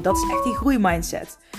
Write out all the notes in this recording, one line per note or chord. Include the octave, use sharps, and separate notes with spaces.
E4 B5
C#5 C#6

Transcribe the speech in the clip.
Dat is echt die groeimindset.